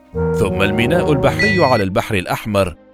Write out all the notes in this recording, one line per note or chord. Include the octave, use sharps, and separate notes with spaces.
E2 A#4
D#2 G#2 D#3 F#3
B6 D#7